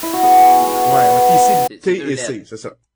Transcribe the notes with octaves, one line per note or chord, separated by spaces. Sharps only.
E4
F#4
B3 G#4
B3
B3
B3
B3
B3